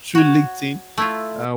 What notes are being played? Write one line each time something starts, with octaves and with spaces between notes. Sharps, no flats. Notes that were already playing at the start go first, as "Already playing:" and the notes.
F#4 C#5
A3 E4 F4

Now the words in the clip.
through LinkedIn. Uh,